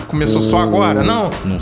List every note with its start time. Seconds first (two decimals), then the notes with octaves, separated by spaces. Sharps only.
0.24 A2
0.69 G#2